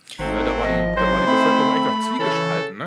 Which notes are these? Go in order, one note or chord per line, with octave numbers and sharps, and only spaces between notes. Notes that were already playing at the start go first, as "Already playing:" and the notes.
G#1 F#3 A3 C4 D#4
F3 D#5
E3 F#3 D#4 C5
A3 C4 B5
C#3 E3 A4 C#5